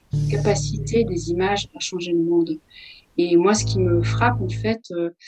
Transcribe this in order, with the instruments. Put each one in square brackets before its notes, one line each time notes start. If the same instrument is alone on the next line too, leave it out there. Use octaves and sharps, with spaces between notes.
[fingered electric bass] A1 D3
[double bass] A1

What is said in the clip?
capacité des images à changer le monde. Et moi, ce qui me frappe, en fait,